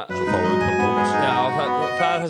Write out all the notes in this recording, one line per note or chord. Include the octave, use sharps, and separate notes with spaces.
F#2 B4
G#2 D#4
F#2 D#5
F#2 G#5
G#2 B3
G#3
D#4
F#4
F#4
B3
D#5
F#5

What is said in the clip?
Svo fáum við þetta bara Tómas Já, það, það er það